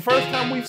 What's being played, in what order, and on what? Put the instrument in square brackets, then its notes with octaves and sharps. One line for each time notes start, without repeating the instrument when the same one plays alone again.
[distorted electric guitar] D#3 [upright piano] F4 G#4
[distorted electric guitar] D#3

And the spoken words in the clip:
first time we've